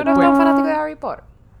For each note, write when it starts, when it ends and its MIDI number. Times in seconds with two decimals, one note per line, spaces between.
0.01 0.71 61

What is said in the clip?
eres Pues, tan fanático de Harry Potter?